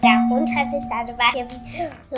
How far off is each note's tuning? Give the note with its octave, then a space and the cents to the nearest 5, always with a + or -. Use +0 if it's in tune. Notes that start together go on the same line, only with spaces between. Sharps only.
A#3 +0 F#5 +0